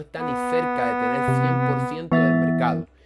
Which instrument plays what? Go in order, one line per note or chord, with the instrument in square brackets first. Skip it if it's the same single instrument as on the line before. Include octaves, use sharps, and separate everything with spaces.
[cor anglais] B3
[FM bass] C3
[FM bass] E3 [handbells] B3 E5 A6